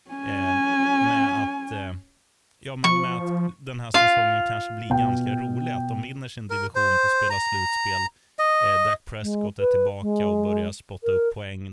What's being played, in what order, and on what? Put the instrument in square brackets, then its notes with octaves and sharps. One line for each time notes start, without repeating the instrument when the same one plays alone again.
[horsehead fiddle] C#4 G#5
[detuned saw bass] F3 [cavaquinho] C#6
[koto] F4 F5
[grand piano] B2 G5
[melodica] A#4
C5
A#5
D#5
[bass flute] G#3
B4
G#3
A#4